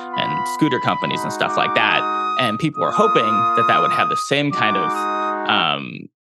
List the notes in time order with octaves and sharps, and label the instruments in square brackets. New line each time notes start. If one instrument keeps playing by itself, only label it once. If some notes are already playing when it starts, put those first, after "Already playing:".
Already playing: [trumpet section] B3 F4
B5
B5
G#3 D#4 F#4
D6
D#6
A#3 F4 D#6
G#3 D#4 F#4 D6
D#6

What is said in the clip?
and scooter companies and stuff like that. And people were hoping that that would have the same kind of um,